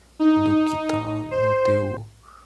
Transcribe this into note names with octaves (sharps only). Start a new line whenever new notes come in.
D#4
C5